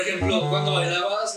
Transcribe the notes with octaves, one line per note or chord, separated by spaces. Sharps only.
F#2
A3
D3